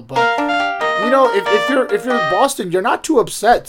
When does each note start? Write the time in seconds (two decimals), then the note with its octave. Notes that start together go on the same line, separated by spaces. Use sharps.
0.16 A#4 F5
0.38 D4
0.49 F5
0.60 G4
0.81 A#3 D#5
1.02 D4
1.25 A#4
1.46 A#3 D5
1.68 D4
1.89 A#3
2.10 G4 D#5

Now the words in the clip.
But you know, if, if you're if you're Boston, you're not too upset.